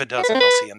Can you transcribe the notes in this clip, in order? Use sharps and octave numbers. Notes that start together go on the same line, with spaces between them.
F#4
B4
A3
C4
B4